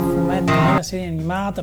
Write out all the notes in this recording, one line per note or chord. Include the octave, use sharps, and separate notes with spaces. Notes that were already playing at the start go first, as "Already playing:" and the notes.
Already playing: C#3 F3
C3 D#3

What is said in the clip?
fumetto né la serie animata.